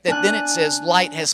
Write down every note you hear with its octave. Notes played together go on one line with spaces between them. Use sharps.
D4 G#5 F#6